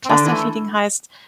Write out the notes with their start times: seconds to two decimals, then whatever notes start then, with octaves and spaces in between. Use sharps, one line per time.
0.05 C4
0.09 D3 D4
0.26 E3
0.31 A3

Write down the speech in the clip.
Clusterfeeding heißt